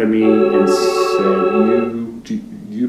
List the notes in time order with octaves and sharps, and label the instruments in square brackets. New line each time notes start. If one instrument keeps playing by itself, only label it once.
[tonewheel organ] F#4 G4 A4 C#5 E6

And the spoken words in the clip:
to me and said, "You, do, you